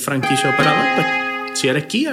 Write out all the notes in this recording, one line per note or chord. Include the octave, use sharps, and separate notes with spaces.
G#4 G5
C4 D#5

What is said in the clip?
franquicia operador, pues si eres Kia,